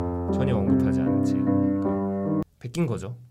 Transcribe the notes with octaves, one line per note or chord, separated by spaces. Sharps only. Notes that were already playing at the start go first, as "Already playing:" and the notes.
Already playing: F2
G3
C3
G2
G2
G3
D#3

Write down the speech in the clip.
전혀 언급하지 않은 채 그러니까 베낀 거죠.